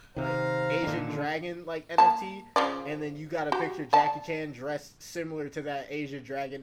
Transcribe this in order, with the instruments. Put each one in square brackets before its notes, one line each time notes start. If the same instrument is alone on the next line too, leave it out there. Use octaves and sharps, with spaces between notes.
[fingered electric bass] C3 D#3 [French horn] C5 [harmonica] F5 A#5
[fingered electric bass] A#2 D#3 [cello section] D3 [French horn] D4
[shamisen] A#3 A5
C#3 F3 D5
F#4 G4
D5 A5